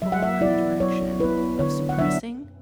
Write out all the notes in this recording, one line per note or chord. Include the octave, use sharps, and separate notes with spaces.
F#3 E5
F#5
E5
B3 E4 D5
F#3 C#5
B3 E4 B4
D3 C#5
F#5
F#3 B3 D4 E5